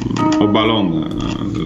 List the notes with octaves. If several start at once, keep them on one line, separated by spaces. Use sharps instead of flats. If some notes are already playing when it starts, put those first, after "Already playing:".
D#4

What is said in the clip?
obalone,